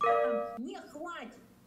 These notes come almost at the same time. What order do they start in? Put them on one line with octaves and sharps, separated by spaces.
D6 A#4 F5 D5